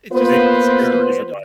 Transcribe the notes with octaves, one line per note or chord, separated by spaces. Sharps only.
A#3 B3 F4 B4 C5